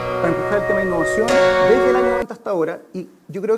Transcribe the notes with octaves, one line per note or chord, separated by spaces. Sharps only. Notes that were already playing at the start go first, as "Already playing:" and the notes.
Already playing: B2 F#3 A#3
D#5
D#5
D#5
F#3 A#3 D#4 F#4 C#5
B4